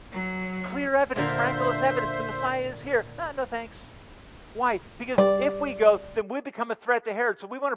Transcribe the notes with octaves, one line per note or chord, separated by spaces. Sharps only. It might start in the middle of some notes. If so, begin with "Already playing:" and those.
F#3
A#2 D3 A#4 C5 E5 C6
G3 D5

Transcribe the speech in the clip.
Clear evidence, miraculous evidence, the Messiah is here. Ah, no thanks. Why? Because if we go, then we become a threat to Herod, so we want to